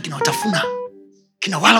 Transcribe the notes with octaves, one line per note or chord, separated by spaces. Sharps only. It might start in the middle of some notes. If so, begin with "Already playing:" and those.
A#4
A#5
G#5
E5
B4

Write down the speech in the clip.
kinawatafuna kinawala